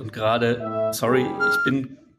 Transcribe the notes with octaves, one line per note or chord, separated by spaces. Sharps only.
A2 E5
F#1 G3 G#4
F6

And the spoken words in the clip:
Und gerade, sorry, ich bin